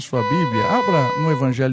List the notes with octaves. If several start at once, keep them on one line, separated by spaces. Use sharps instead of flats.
B4
B4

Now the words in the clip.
sua Bíblia, abra no Evangelho